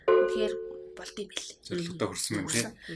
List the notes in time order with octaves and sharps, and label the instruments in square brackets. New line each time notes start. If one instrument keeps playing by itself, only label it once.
[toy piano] F#4 A4 C5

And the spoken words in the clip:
үнэхээр болд юм бэл. Зорилготой хүрсэн юм тийм.